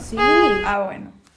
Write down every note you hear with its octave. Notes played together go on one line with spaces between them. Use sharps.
G#4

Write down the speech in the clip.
Sí. Ah, bueno.